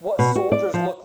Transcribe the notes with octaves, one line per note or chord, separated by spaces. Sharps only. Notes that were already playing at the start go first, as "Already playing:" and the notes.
B2
F#4
D5
F3